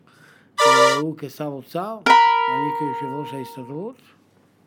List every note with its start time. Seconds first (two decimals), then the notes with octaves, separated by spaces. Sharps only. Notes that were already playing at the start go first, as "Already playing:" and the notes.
0.58 A#4 D5 B5 D6
2.06 A#4 B5